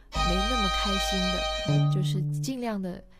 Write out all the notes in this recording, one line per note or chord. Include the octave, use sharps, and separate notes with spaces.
G#1 D#5 G5
D3